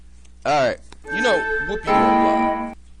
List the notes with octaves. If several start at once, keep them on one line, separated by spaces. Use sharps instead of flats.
A4 G6
G#3 A#3 E4 A4 D#5 G5 B5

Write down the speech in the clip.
All right. You know Whoopi going blind.